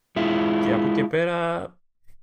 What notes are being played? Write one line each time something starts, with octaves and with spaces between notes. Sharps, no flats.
G#3 E4 F4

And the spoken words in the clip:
Και από εκεί και πέρα